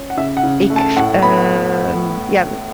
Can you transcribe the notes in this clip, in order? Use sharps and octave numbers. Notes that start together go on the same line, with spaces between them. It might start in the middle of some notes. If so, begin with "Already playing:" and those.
Already playing: C#4
F#5
C#3 E5
F#5
C#3
A3
A5
A2 F#5
B3 B5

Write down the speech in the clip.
ik, uh, ja,